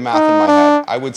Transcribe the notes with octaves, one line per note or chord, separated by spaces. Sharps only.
D#4
D4